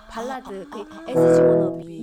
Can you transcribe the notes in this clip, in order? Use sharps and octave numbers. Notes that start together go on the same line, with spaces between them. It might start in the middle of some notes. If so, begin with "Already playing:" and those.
B2 E3